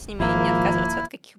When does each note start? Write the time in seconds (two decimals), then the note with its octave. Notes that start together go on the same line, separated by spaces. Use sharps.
0.20 G#1 F3 A#3 E4